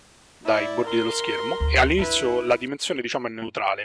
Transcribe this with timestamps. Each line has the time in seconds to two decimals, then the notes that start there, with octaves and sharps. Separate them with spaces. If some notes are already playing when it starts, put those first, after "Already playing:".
0.45 E4 D5
0.87 A#4 C6
1.60 D2
1.99 D4 E4 B4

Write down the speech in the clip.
dai bordi dello schermo e all'inizio la dimensione, diciamo, è neutrale.